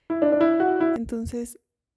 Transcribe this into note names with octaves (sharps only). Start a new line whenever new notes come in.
E4
D4
D4
E4
F#4
E4